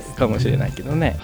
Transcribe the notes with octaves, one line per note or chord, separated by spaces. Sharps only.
G#2 G3
F#2 B2
A#2 C#3
F4
B2
D#2 D3